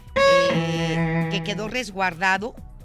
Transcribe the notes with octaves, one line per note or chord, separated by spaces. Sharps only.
C#5
E3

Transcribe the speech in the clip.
eh, que quedó resguardado,